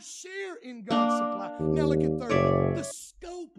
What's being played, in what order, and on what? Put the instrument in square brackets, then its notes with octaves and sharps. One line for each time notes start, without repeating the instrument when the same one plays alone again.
[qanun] A#3 D4
[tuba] D#2
[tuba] F#1 [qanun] C#5 D5 E5